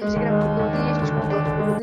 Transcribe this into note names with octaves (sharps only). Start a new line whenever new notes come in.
G#3
D#2
G#3
G#3
D#2
D4
D4
D3
D#2
D4
D3
G#3